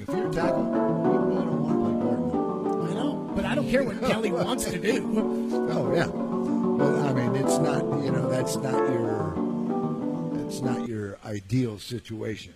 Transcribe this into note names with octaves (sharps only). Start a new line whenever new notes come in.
C#4
F#4
D#3
G#3 C4 E4
A#3
C#4 E4 A4
E3
G3 B3 D4 F#4
F#3
A#3 C#4
D#3
G3 A#3 D4 F4
G#3
B3 D#4
E3
A3 D4 G4
F#3
A3 D4 G4
E3
G#3 B3 D4
G3
A#3 D#4
D3
G3 C4
F#3
A3 C#4
G#3
C#4 F4 A#4 C#5
F3
A3 C#4
D#3
G3 A#3 D4 F#4
A#3
C#4 F#4 A4
A#3
D#4 F#4 B4
E3
G3 C4 F4 G#4
F3
A#3 C#4
F#3
A#3 D4
F#3
A3 D4 F#4 B4
D#3
G#3 C#4
G3
B3 E4 G4
D3
F3 A3
C#3
E3 G3 C4
C4
E4 A4
A3
D4 F4 A4 C#5
C4
D#4 G4
D#3
F#3 A#3 D4
F#3
B3 D#4 G4
D#3
G#3 B3 D4
E3
A3 D4
G3
A#3 D4 G4 B4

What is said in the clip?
If you're a tackle, you really don't want to play guard now. I know, but I don't care what Kelly wants to do. No, yeah, but I mean, it's not you know that's not your that's not your ideal situation.